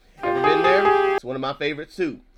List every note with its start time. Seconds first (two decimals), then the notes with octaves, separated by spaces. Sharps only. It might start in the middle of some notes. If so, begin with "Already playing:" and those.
0.23 F4 G4
0.44 G#4
0.64 G#4
0.85 G#4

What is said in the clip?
Ever been there? It's one of my favorites too,